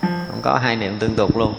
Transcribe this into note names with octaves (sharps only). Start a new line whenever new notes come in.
F3